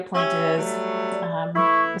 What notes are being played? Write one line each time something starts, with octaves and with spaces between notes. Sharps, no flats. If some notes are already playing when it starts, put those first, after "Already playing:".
C#4 G4 E5
F#3 G3 A3
D5
E3 A3 E4 C#6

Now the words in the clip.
point is um, the